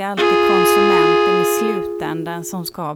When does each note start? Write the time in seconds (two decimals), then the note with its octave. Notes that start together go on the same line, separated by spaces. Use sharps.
0.17 F4 G#4